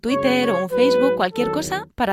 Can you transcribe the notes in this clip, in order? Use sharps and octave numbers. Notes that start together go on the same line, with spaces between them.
F#2 C#3 G#3 C#5
C#5
G#2 F#3 B4
E2 D#3 F#3 A4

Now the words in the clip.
Twitter o un Facebook, cualquier cosa, para